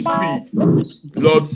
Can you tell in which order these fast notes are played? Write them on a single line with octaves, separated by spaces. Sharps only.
E4 C#4 C#5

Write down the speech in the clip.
speed lord